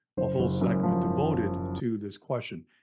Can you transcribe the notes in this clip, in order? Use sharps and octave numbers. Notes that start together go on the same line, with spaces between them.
F#1 C5
F#1
F#2
F3